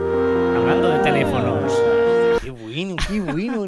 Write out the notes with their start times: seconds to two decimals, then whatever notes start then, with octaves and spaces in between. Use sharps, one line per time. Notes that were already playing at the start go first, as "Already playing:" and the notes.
Already playing: F2 G4 A#4
0.13 C4
0.35 F3
0.56 F3
0.78 A#3
0.99 G3
1.21 G2
1.42 G2
1.64 C#4 A#4
1.86 A#3
2.06 F3